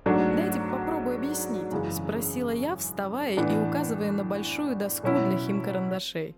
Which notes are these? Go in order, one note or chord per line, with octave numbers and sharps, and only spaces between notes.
G#2 F#3 A3 D4
F#2 C#3 E3 G#3
A2 E3 B3 D4
B2 F#3 C#4 E4